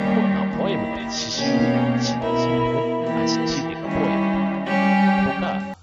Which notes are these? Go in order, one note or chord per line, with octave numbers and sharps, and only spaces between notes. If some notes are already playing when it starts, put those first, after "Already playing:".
Already playing: D#3 G3 A#3 C#4 G4
D#3 A#3 E4 G4
B2 A#3 C#4 G4
B2 A#3 E4
E3 A#3 E4 G4
D#3 G3 C#4 E4 G4
G3 C#4 G4